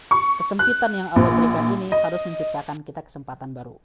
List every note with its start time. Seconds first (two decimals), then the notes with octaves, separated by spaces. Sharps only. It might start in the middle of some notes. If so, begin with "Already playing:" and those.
0.11 C#6
0.59 F#6
1.16 A#1
1.92 D#5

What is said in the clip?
kesempitan yang Allah berikan ini harus menciptakan kita kesempatan baru.